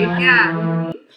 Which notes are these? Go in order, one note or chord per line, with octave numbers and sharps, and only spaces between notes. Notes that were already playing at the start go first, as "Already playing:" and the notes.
Already playing: F3
E3